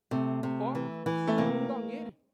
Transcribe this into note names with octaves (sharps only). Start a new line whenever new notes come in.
C3 A3
C3
E3
E3
A3
C3 A#3